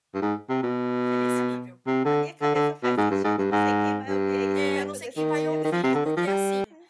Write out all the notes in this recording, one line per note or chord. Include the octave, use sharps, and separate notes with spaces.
G2
G#2
C3
B2
C3
D3
D3
D3
B2
G#2
G2
G#2
G2
G#2
G2
D#3
D#3
F3
C3
D3
D#3
F3
G3